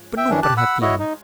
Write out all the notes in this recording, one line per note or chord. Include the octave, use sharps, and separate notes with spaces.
E5 G5
F#2 D#3 E3 C#4 D4
G4 A5 F#6
F#5 B5 E6
E4 F#4 C#5 D#5
D#4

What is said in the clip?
penuh perhatian